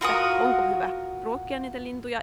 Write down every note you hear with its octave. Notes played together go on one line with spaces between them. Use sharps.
F4 F#4 A#4 D#6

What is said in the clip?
että onko hyvä ruokkia niitä lintuja.